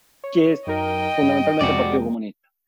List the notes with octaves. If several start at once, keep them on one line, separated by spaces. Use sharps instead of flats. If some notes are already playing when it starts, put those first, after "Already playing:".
C#5
F#2 D#4 A#4 D#5 G5
G2
F2 C3 G#3 F#4 D5